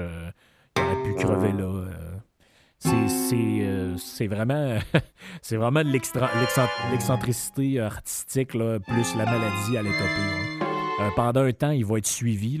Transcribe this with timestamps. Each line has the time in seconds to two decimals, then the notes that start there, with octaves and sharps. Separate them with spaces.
0.76 C3
1.16 F#2
2.85 C4 F4 F#4 F#5 G5 A5
5.84 E4
6.24 B4 C5 D5 G#5 C6 F6
6.80 G2 A#2 F#4 G#5
8.88 F2 C4 G#4 A5 D6
9.27 F4 F5 D#6 E7
9.86 D#3 E4 D5 A6 C7
10.61 G3 F4 F#4 A4 C#5 C6